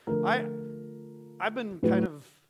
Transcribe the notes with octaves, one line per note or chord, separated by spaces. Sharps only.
D3 F3 A3 A#4
A2 F#3 A3 B4